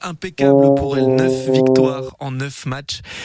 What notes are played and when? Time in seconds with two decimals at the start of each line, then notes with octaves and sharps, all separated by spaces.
0.40 C#3
0.94 C3
1.47 C3